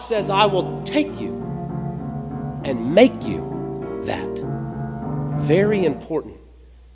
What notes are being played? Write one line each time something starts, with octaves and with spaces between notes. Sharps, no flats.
E2 D3 G3 A#3
E2 D3 G3 A#3
A#1 A#2 G3
A#1 A#2 G3
D2 C#3 F3
D2 C#3 F3
E1 D2 C#3
E1 D2 C#3
A#1 A2 F3
A#1 A2 F3
E2 C#3 G3 C#4 E4
E2 C#3 G3 C#4 E4
A#2 G3 C#4 E4 A#4
A#2 G3 C#4 E4 A#4
C#2 C#3 E3 A3
C#2 C#3 E3 A3
E1 D2 D3
E1 D2 D3
A1 G2 F3 A#3